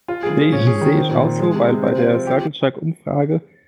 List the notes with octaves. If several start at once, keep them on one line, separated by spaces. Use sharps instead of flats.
F4
G#4
F3
C#4
G#4
D#3
C4
A#2
A#2
G#3
C3
C3
C4
F4
F3
G4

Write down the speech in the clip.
sehe ich, sehe ich auch so, weil bei der Circle Jerk Umfrage